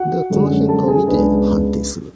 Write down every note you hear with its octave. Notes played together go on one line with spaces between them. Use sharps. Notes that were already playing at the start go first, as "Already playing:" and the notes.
Already playing: F#4 F#5
F#2 D3 G#3 C#4
A4 A5
G#4 G#5
C#2 C#3 G#3 B3 D4 B4